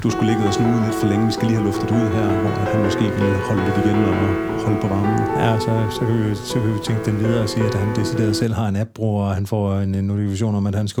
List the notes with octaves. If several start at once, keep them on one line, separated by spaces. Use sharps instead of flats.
E3 F#4
E3 G4
G4
A2 F#4
A2 E4
A2 E4
F#4
A2
G4
E3
A2 B4
E3 G4
A2 F#4
A2 E4
E3 F#4
A2 E4
E4
E3 F#4
A2 C5
B2 C5
B2
B2 B4
B2
A2 F#4
E3
A2
A2
E3
A2
A2
E3
B2 G4
B2
A4
B2
A4
B2
B2
B2
B2
B2
E3 B4
E3
A2
E3
B2 C5
B2
B2 B4
B2
E3
E3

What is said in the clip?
du skulle ligge og snude lidt for længe, vi skal lige have luftet ud her, hvor at han måske vil holde lidt igen og holde på varmen. Ja, så, så, kan, vi, så kan vi tænke den videre og sige, at han decideret selv har en app og han får en, en notifikation om, at han skal